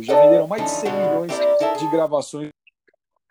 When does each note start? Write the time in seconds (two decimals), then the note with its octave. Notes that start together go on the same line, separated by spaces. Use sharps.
0.08 D4 D#4 A4 D5 D#5 F#5
0.58 D3 E3 F3 A3 C#4 D#4
0.85 B2 D3 G3 G#3 C4 F#4
1.29 A#3 C4 E4 G4 A#4 D5
1.60 D#4 E4 A4 A#4 E5
1.75 G#4 A4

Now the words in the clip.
Já venderam mais de 100 milhões de gravações